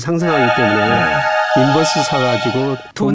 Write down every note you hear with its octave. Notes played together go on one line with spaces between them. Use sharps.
D#5 F#5 G#5 A5 F6